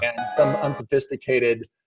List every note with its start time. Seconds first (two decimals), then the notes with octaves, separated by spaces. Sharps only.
0.18 F#5 G#5
0.37 G#3 A#3 C#4 B4 D#5
0.65 D5